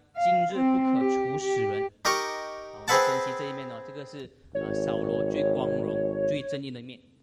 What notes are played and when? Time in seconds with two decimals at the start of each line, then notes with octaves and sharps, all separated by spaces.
0.17 F5
0.54 C4
0.97 G4
1.41 G4
2.05 D#4 G4 A#4 D#5 A#5 C#6
2.88 C4 G#4 B4 E5 F#5 A5
4.55 G#1 C#5